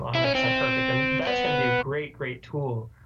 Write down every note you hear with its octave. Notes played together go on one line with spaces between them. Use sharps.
E4
C#4
C4
B3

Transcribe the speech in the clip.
100% perfect. And that's going to be a great, great tool